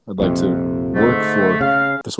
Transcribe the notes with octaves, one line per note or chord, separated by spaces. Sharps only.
A#1 F2 C3
G#2 D3 A3
C#3 F5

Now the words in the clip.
I'd like to work for this